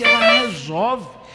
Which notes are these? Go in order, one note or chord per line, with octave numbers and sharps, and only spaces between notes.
D5
E5
D5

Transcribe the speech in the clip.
ela resolve,